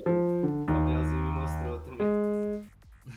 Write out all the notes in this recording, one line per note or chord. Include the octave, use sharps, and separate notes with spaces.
F3
D3
D#2
G#3